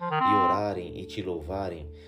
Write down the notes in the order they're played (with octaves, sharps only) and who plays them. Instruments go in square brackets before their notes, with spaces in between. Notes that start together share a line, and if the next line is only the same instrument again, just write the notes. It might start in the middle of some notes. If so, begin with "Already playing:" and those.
[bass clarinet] F3
D#3
C4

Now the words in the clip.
e orarem e te louvarem,